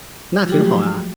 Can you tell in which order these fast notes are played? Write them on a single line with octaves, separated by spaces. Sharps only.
F3 F#3 G4 A3 G#3